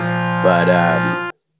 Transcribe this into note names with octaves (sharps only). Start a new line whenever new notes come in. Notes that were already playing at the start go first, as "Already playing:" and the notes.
Already playing: A#2 F3 F4